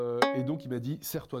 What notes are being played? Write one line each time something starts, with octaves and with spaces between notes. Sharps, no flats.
C#4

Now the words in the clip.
et donc il m'a dit, serre-toi